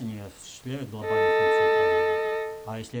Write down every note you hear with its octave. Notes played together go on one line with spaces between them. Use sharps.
A4 D#5